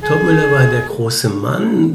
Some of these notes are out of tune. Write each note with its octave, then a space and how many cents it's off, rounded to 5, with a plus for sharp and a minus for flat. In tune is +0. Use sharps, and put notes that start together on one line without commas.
G#4 +35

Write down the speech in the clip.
Topmüller war der große Mann.